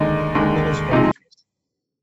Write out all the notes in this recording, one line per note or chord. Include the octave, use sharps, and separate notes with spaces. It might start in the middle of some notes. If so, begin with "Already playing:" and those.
Already playing: D#2 D3 G#3 D#4
D#2 D3 G#3
C3 F3 G#3 D#4